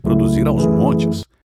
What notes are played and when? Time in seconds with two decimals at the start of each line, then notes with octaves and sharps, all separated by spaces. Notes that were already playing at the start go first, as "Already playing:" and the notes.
0.04 C#2 C#3 F#3 A3 E4
0.56 F#2 E3 A3 E4 G#4